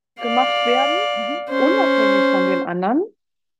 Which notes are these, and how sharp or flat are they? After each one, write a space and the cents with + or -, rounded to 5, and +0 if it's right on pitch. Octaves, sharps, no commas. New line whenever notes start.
D5 +0 F5 +15
C#4 +0 C5 +0